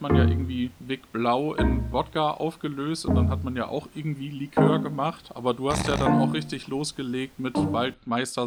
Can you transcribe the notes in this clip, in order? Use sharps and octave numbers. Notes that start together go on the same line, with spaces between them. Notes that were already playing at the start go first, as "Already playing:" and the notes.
F2 D#3 A#3 F4 G#4
C2 A#2 G#3 D#4
F2 D3 G#3
D#3 G#3 C4 D#4 A#4
D3 F3 A#3 D4 F4
G2 D#3 G3 D4